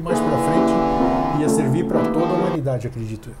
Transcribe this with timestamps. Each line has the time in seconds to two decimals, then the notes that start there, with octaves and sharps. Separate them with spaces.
0.08 D3 E3 A#3 D#4 G#4 B4
0.54 A#3 C#4 E4 G4 B4
1.00 C4 F4 A#4
1.46 A3 C#4 F4 A4
1.91 D3 E3 A#3 D#4 G4 B4 E5
2.14 D#3 F3
2.37 E4 G4 B4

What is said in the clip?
mais para frente ia servir para toda a humanidade, acredito.